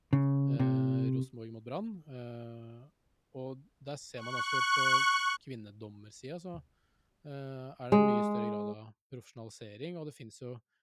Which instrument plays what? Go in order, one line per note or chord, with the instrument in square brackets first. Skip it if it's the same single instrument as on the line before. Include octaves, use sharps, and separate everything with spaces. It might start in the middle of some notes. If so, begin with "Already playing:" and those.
[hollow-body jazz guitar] C#3
C3
[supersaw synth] C#6 F#6
[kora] G#3